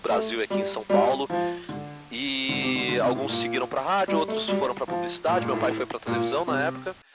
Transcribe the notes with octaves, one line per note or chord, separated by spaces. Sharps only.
A3
G3
G3
F3
D3
D3
C3
D3
D3
C3
A2
A#2
G3
A3
G3
F3
A#2
A#2
A2
A#2
C3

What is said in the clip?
Brasil e aqui em São Paulo. E alguns seguiram para rádio, outros foram para publicidade. Meu pai foi para televisão na época.